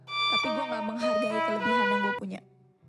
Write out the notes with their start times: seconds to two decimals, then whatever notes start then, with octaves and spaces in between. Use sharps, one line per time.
0.10 D6
0.47 D#4
1.01 D#5
1.33 E4
1.62 B4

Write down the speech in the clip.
tapi gue nggak menghargai kelebihan yang gue punya.